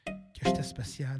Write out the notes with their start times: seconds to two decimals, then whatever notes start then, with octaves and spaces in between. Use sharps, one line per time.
0.07 D#5
0.45 C3 F3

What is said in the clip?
que j'étais spécial.